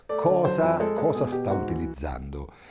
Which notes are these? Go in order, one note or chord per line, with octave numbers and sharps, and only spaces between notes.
A3 D5
D3
F#3 C5
F2
G#3 A4
G#3 A4
B2 G#4
B2 G4
G#2 F#4
E3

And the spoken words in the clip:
cosa, cosa sta utilizzando.